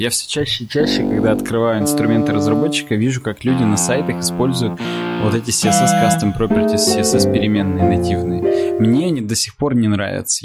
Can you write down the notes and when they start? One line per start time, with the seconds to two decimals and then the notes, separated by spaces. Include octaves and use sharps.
0.80 G1
1.80 D3
3.48 F2
4.80 A#2 F3
5.63 E3 G3 F5
6.50 A3 D#4 G#4
6.87 F#4 A4 C5 F#5
7.12 D2 G2 C4 D4 G4
7.56 D3 C#5
7.79 F2 A#2 F4
8.42 F4 G4 D5 D#5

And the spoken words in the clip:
Я все чаще и чаще, когда открываю инструменты разработчика, вижу, как люди на сайтах используют вот эти CSS Custom Properties, CSS переменные нативные. Мне они до сих пор не нравятся.